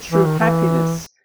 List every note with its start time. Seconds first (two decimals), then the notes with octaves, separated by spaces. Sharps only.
0.11 E3
0.25 D#3
0.39 E3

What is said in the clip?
true happiness